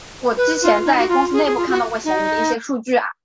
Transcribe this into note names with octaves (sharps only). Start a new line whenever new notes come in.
B4
F4
D#4
F#4
F4
G#4
G#4
F4
F#4
D#4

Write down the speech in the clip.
我之前在公司内部看到过闲鱼的一些数据啊，